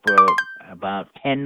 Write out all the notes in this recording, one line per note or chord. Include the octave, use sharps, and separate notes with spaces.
G6
D6
C6
G6